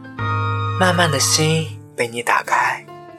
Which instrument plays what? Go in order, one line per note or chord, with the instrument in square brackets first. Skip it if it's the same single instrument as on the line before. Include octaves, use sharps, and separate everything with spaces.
[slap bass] G#2 [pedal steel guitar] A#4 [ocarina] C#6 [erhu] D#6